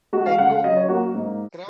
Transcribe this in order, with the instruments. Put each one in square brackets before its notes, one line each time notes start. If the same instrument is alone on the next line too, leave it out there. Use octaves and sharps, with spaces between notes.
[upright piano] G#3 F#4
F5
C#3 F#5
F5
F#3 D#5
C#5
A#3 F#4
G#2